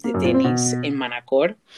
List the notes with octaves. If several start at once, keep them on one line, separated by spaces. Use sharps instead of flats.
A#3
F#2
A#2
C4
B2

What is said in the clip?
de tenis en Manacor.